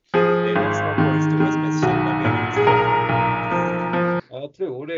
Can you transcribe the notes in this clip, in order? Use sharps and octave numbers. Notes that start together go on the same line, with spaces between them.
F3 G#4
G#1
D#3
D#3
B1 F#4
A#2
G#4
B1 A#4
B1
F3
F3